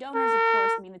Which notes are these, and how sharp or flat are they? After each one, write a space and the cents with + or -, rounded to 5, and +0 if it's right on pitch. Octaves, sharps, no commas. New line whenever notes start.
A#4 -40